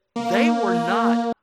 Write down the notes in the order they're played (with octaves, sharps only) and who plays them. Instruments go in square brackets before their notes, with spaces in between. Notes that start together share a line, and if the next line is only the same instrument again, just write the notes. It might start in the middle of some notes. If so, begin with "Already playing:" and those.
[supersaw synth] A#3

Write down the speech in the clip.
they were not